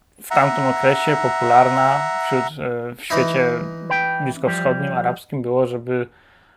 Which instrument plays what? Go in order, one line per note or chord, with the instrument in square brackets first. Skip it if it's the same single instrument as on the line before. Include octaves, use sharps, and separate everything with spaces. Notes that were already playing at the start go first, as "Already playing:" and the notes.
[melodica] E5 F#5 A#5
[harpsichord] E3 D#4 E4
[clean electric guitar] B4 G5
F3 G3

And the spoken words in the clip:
w tamtym okresie popularna wśród, y, w świecie bliskowschodnim, arabskim było, żeby